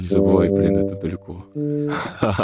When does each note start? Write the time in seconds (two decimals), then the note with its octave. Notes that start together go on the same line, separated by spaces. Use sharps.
0.11 G2
0.47 G2
1.56 D3